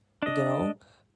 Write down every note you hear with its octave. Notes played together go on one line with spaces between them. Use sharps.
D4 D#5